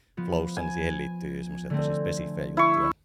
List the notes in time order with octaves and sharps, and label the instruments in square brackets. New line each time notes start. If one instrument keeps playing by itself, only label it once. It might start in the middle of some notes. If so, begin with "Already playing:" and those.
[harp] F3 B3
[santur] G#5
[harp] D3 A3 C4
[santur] E4 C#6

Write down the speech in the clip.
flowssa, niin siihen liittyy semmoisia tosi spesifejä juttuja.